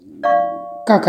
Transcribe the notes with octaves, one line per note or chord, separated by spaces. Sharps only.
D5 F5 C#6